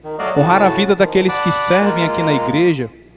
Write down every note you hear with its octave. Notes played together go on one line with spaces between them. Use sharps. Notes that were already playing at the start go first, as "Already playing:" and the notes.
D#3
F#3 A3 F#4 D5 D#5 F5
A2 C#3 F#4 A5
D#3 F3
D5 F#5 A5 B5 D6
G#3 A#3 F4